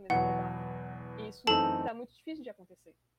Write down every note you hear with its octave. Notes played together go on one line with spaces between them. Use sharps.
E2 B2 F#3 F#5
F#2 E3 A3 C4 D#4 A4 A5